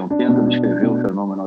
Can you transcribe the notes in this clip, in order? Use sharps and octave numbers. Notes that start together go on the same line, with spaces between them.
D4
B2
D4
D4
B2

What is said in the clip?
ou tentam descrever o fenômeno